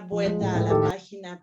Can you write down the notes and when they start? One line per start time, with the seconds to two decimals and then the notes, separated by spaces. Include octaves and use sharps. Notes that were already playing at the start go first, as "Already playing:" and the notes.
0.12 F3
0.26 G#3
0.41 A2
0.55 A2
0.70 D#3 G4 A4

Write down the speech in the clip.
vuelta a la página